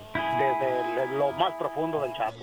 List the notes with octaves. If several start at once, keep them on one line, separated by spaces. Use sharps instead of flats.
E4 G#4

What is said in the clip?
desde lo más profundo del Chapo.